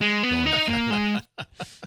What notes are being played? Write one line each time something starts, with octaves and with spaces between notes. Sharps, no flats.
G#3
B3
D#4
A#3
G#3